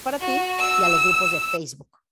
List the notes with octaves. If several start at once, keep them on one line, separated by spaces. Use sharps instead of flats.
F#4
E6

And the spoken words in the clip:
para ti y a los grupos de Facebook.